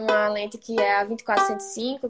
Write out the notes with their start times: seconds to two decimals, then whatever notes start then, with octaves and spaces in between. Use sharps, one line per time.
0.09 B4
0.78 B4
1.37 G4